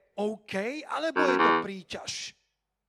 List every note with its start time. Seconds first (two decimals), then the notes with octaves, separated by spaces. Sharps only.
1.16 F#2
1.27 F#2
1.38 E2